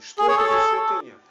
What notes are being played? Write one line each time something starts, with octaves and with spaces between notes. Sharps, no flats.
G#4
C#5
A4